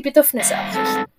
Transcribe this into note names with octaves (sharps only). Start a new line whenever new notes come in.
G3 E5 F5
G2 G#3 C4 A4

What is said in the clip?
Bedürfnisse auch richten.